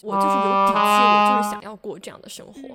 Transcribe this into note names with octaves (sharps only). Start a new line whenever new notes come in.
G3
G#3